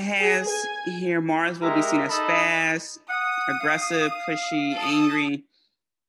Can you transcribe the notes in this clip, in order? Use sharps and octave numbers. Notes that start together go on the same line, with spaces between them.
G#4
G#5
G#3 G4 A#4 E5 A#5
D#4 A4 D#5 A5 B5
F#5 D#6
F5
A4 A5 D#6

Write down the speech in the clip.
has here Mars will be seen as fast, aggressive, pushy, angry,